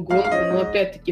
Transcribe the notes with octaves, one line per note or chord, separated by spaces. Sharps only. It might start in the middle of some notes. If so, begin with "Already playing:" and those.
G#2 F5
F5
F3 C#4 D#5
G#2